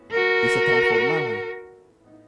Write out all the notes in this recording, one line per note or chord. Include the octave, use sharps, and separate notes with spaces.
F#4 A#4